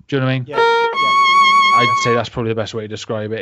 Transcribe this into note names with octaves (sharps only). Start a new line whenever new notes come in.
A#4
C#6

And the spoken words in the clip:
Do you know what I mean? Yeah, yeah. I'd yeah. say that's probably the best way to describe it.